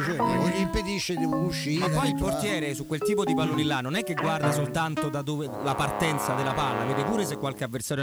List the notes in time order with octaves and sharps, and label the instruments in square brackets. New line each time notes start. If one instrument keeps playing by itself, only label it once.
[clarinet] F#3 [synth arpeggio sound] A#3 [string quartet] E4 [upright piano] A#5 B5
[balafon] C4
D#3
D#3
C#4
E5
D#4
G#4
C4
D#4
[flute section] F#4 D5
[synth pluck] B2 D3 F5
D#4
[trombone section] C#2 G#2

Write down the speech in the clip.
cioè, o gli impedisce di uscire. Ma poi il ah. portiere su quel tipo di palloni là non è che guarda soltanto da dove la partenza della palla, vede pure se qualche avversario